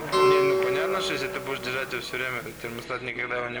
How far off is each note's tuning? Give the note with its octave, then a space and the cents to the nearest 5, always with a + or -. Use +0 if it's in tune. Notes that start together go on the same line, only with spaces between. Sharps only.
F#3 +45 C6 +0